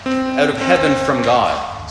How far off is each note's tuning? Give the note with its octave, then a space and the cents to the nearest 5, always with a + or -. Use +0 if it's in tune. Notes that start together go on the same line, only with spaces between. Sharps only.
C4 -5
C4 +30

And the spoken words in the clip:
out of heaven from God.